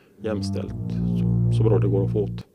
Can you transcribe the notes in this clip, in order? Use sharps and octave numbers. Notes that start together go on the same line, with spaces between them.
G2
A#1